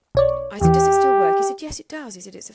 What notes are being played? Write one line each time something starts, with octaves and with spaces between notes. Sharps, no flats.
B1 C#5 D5
E2 E3 G4